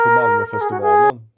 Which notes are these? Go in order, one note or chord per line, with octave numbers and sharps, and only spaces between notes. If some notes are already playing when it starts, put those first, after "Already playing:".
Already playing: A#4
A#4
G#4
F#4
G#4